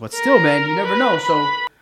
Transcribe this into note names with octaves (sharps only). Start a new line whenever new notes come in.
A#4
B4
B5